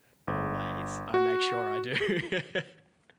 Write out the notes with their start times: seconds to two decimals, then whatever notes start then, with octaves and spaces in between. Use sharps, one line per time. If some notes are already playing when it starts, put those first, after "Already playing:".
0.27 G1
1.14 F#4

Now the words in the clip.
Always. I make sure I do.